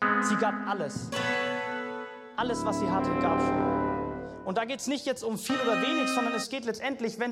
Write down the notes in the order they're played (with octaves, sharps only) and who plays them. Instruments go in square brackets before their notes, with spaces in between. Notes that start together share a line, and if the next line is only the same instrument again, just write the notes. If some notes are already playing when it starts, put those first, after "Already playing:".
[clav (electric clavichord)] G#3 B3 C4
[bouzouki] B3 A4 B4 C#5
[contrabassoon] D1 [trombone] E4
[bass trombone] G1 [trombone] C4
[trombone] B4
[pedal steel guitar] C4 [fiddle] D#5